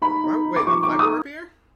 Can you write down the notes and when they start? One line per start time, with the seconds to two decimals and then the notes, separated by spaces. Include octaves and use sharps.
0.02 D#4 B5
0.24 D#4
0.45 D#4
0.56 D6
0.67 F3 C#6
0.83 D6
0.89 D#4
0.99 D#6